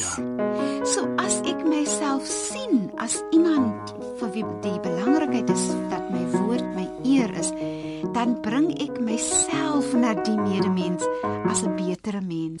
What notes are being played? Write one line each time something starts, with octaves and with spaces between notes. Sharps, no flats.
B2
G#3
C#4
B4
B2
G#3
C#4
B4
G#3
D#4
G#4
G#3
G#3
D#4
G#4
G#3
G#2
G#3
B3
F#4
G#2
G#3
B3
F#4
B2
F#3
D#4
F#4
B2
F#3
D#4
F#4
D#3
F#3
D#4
D#3
D#3
F#3
D#4
D#3
C#3
B3
D#4
F#4
C#3
B3
D#4
F#4
G#2
F#3
D#4
B4
G#2
F#3
D#4